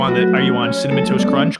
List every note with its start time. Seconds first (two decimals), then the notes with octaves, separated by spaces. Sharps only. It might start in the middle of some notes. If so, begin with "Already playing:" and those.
Already playing: F#3 A3 B4
0.08 F#4
0.36 C#4
0.63 C#4
0.91 F#3 A3 A4
1.09 G3 B3
1.19 D5
1.27 A3 C#4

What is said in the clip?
on the Are you on Cinnamon Toast Crunch